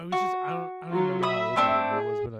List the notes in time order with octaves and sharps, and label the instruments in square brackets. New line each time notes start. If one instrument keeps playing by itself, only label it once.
[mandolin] F#4
[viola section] F#3 F4
[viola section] E5 [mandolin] B5 D#6
[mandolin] A3 C4 D4
[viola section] G#4